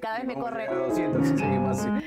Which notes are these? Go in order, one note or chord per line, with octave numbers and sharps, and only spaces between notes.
E4 F#4 C#5 E5
C4 D#4 E4 G#4
C3 D#3 F3 B3 C#4
G2 C3 G#5 D#7 E7
G#3